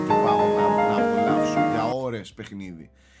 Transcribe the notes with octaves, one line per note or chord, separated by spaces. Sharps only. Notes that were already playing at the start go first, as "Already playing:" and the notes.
Already playing: D#3 F#3
G#3 A5
G#5
G#3 A5
A#5
G#3
F5
A#3
F5
D#3
D#5
D#3 F5